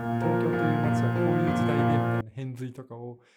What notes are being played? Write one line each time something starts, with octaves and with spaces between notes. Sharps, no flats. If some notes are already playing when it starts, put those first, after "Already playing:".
Already playing: A#2
F3 A#4
A#2
A#2
F3
A#2
A#2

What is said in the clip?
東京という街はこういう時代でみたいな変髄とかを